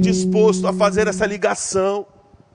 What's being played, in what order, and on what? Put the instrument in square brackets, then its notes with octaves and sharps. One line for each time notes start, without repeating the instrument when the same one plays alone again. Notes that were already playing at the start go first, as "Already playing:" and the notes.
Already playing: [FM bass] F#3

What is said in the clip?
disposto a fazer essa ligação.